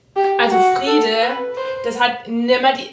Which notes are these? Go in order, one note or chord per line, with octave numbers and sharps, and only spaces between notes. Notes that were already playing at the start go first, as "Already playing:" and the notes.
G4
F#4
A4
B4
C5